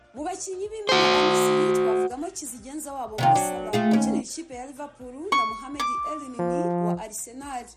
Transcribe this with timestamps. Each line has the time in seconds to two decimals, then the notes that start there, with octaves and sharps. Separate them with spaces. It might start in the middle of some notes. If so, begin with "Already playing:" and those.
0.89 F#4 C5
3.18 C3 D#3 F4
3.35 F#3 D4
3.73 A3 F4 G#4
3.91 D#2 C#4
5.32 C#6
5.80 D6
6.39 F3